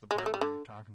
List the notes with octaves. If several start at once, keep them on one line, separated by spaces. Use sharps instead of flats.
G#3
F#3
A3
G3
D3